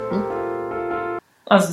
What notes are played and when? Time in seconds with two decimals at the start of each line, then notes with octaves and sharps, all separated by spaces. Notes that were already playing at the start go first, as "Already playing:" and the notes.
Already playing: C2 A#2 A3 A4 C5
0.10 G4 A#4
0.30 F4 A4
0.71 F4 A4
0.91 F4 A4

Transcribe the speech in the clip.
Mm. Alltså